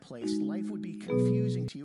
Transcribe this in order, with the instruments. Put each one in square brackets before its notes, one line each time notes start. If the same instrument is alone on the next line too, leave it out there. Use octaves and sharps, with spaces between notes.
[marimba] G#3 D#4 F#4
B2 F#3 B3 G#4 B4